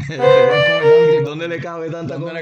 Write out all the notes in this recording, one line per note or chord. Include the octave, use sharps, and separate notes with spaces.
B3 C5
D5
A#4